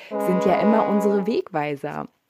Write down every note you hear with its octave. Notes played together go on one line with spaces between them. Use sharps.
G#3 C#4 B4